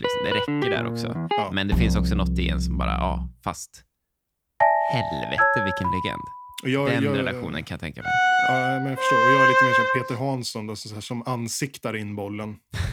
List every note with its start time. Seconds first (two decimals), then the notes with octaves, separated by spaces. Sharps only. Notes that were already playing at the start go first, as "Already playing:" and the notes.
0.04 B4
0.31 B4
0.48 D3
0.62 G4
0.76 A#2
1.15 E2
1.31 G#4
1.72 C2 F3
4.60 D5 E5 G#5 A5 A#6
5.38 C#5 A5 E6 G#6
5.84 B5
8.05 F#5
8.98 C5